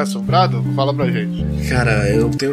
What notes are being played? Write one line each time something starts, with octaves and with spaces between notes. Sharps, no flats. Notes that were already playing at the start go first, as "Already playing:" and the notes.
Already playing: G3
C3
D4
F3
D2
C3
D4